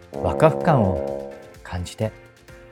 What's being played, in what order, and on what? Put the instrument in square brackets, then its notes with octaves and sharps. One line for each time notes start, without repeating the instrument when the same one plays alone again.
[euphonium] C#2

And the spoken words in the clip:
ワクワク感を感じて